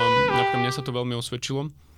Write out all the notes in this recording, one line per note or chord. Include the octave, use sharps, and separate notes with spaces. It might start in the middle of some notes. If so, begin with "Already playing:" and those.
Already playing: B4
G4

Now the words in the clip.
napríklad mne sa to veľmi osvedčilo